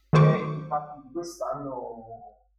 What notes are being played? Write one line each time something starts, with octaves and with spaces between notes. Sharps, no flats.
D#3 F#3 A3 C5 C#6 D6